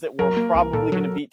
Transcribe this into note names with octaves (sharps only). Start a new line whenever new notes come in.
F#3 A#4
A#3
C2
A#2 A4
F#3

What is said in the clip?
that we're probably gonna beat